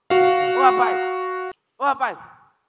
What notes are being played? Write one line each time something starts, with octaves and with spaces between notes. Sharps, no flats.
F#4 F5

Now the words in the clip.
Já tá. Ô, rapaz! Ô, rapaz!